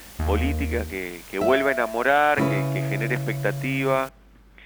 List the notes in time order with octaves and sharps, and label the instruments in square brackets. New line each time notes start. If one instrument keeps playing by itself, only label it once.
[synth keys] D#2
[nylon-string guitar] E5
C#3 E4 B4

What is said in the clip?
política que, que vuelva a enamorar, que, que genere expectativa